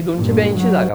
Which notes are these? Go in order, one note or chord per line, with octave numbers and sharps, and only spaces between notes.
G2 A#2
F#3